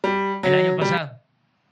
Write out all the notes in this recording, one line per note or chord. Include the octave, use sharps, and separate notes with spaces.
G3
F#3
G3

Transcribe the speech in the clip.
el año pasado.